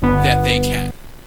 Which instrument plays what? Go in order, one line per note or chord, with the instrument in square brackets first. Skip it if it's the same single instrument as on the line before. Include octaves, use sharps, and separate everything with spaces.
[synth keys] G1 B3